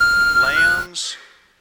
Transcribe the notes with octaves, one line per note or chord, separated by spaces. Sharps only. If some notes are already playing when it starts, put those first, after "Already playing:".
Already playing: F6
F#6